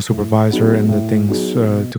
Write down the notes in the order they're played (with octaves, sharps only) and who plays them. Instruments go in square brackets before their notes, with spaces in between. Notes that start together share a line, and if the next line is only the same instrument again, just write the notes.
[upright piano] A2
F#3 B3 D#4 G#4
A2
F#3 B3 D#4 G#4
B2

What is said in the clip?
supervisor and the things uh, to